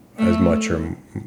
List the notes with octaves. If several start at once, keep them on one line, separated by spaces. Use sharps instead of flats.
A3